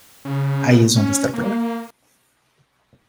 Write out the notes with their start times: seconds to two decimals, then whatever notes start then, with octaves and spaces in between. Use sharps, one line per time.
0.25 C#3
0.96 C#4
1.34 A#3